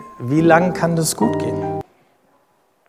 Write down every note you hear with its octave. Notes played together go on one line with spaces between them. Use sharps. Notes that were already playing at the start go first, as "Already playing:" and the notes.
Already playing: C6
C2 A#2 G3
G2 D#3 G3 A#5
G5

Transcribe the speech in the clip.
wie lang kann das gut gehen?